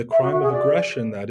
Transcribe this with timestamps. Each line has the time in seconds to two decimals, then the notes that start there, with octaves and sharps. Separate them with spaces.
0.12 E5
0.22 F#4
0.32 F#4
0.42 G#4
0.52 D5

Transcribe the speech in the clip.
the crime of aggression that